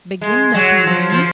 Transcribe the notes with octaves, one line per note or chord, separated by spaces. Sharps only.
G#3
F#3
F3
F3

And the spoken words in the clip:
Beginn der Pandemie